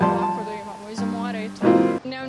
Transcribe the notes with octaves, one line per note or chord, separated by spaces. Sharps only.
F2 G3 A5 C6
A5
G2
G#2 B2 E3 A#3 C4 F4